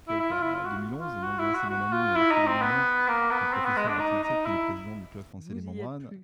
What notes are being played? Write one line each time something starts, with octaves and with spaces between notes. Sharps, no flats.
E4
E4
F4
E4
F4
F#4
F4
F#4
E4
F#4
F#4
F4
E4
D#4
C4
B3
A#3
B3
C4
B3
G#3
D4
D#4
D#4
E4